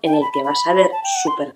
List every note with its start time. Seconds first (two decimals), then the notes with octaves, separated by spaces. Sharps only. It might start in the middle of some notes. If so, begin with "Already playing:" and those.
0.06 G5
0.13 A5
0.21 B5
0.33 B5
0.44 B5
0.92 A5
1.04 G5
1.15 F#5
1.27 C6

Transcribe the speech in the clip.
en el que vas a ver súper